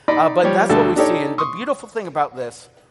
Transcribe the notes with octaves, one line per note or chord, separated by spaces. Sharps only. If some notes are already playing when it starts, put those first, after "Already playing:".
D#4 D5 D#5 B5
F3 G3 G4 C#5
D2 D3 G3 A4 A5
D4 D#4 G4 A4 C#5 D5
C6 C#6 D#6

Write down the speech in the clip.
Uh, but that's what we see. And the beautiful thing about this